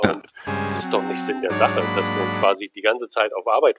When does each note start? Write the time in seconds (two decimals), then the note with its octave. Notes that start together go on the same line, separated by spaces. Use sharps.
0.47 G2 C#3 G#3 C5 G#5
0.82 F#3 C4
1.50 G#2 F#3 D4 D#4 C#5
1.80 A#3 B5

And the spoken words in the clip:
Ja. Und das ist doch nicht Sinn der Sache, dass man quasi die ganze Zeit auf Arbeit